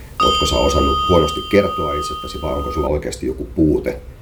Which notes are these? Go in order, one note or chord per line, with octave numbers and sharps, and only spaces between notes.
D#6 G7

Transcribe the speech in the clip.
ootko sä osannut huonosti kertoa itsestäsi vai onko sulla oikeasti joku puute